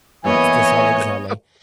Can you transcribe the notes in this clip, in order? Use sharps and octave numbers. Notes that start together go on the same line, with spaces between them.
E3 A#3 B3 B4 C#5 D#5 E5 G#5